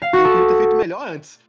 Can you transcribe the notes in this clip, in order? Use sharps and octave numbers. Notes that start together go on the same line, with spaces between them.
F5
F#4
A4